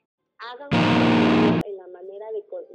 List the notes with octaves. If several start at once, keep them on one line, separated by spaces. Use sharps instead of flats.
F3 A#3 D#4